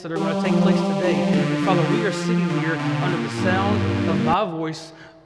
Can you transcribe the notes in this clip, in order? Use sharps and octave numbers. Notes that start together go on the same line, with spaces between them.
G3
F3
G3
F3
D3
F3
F3
F3
D3
C3
A#2
G2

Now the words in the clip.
that are going to take place today. And, Father, we are sitting here under the sound of my voice,